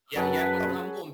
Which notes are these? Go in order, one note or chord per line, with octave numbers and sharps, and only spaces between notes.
F#2 F#3 G#4 B4 A5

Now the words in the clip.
Я, я в основном а вот...